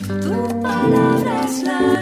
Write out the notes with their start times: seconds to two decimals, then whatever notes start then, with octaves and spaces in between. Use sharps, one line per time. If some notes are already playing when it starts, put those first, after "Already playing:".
0.10 G3
0.34 A#3
0.82 C3 E3 A3 C4
1.30 C4
1.79 A3 C#4 F#4